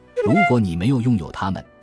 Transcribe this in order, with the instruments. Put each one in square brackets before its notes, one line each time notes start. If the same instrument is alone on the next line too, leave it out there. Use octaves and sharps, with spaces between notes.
[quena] B4
G#4
E5
F5